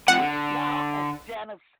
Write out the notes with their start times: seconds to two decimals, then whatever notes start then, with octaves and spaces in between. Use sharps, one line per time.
0.08 C3 F3 F#5
0.20 D3